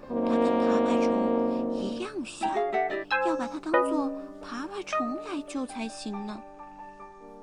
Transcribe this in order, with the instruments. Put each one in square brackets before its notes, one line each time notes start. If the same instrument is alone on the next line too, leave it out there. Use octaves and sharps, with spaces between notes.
[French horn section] F#2 A#3 C4 D#4
[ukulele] E4 G5 A#5
F#4 G#4 F5
G4 A4 E5 F#5
E4 G4 D5 D#5
[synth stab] C5 G#5 E6
C#4 B4 D#5
D#5